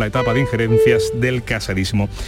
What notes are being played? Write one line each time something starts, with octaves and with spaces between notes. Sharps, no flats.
B4
A4